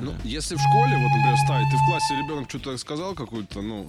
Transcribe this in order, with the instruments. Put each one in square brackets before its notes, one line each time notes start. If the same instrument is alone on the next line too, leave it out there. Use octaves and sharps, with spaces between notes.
[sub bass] G#1
[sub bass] C#3 [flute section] G#5
[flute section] A5